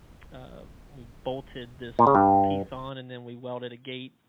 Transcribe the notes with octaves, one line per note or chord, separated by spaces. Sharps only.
A#2
C#3
G2